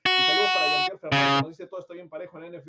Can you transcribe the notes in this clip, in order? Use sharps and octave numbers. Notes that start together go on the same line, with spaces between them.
F#4
C#3